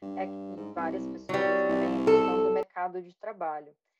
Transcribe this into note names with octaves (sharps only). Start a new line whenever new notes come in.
G2
G#2
C2
C2 F#3 G3
C2
A4